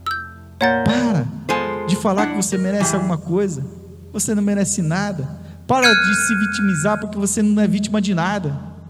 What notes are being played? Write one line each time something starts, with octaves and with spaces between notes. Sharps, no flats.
E6 G6
A#2 C#5 F#5 A#5 G6 A6
D5
G#3 B3 F4 A4 C5
D4 E4 F#5
A#4
E3 G3 G#4
F6 F#6 G#6 C#7 D#7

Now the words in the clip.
Para de falar que você merece alguma coisa. Você não merece nada. Para de se vitimizar, porque você não é vítima de nada.